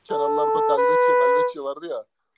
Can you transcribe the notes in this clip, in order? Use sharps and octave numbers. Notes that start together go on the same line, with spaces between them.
A4
B4